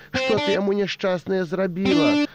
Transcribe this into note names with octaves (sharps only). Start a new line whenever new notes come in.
C4
D4
C4
D4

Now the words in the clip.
Что ты яму няшчаснае зрабіла?